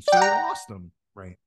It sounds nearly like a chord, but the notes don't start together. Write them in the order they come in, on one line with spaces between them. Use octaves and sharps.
D5 G5 F#5 A#5